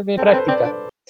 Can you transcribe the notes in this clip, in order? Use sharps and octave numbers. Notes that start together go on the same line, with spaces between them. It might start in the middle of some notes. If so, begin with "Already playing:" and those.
C4 A4
B4
C4
C5
C4 D5
D4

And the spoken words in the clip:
práctica.